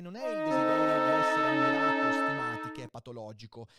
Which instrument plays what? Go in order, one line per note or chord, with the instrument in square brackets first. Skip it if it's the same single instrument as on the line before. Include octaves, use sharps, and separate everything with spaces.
[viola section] D#4 [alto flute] D#5
[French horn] C4 [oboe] A4
[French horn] C#4